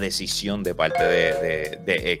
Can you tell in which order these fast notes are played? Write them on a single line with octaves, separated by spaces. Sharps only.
C5 F5 A#4 C#5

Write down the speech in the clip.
decisión de parte de, de,